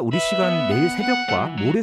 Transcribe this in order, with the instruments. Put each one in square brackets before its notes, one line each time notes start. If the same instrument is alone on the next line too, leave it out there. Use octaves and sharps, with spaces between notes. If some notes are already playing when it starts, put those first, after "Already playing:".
[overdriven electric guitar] B4 [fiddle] E5
[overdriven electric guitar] B3
[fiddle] F#5
F#5
[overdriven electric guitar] A3
F#3
E3
F#3